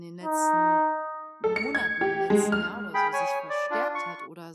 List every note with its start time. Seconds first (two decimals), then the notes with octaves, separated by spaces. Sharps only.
0.23 D#4
1.44 A4
1.56 C#7
1.75 G#6
2.01 G4
2.30 G#3
2.52 F6
2.94 G#4 G5 B5
3.13 C#5 G#5
3.50 D5
3.71 D4 F4
3.95 C#6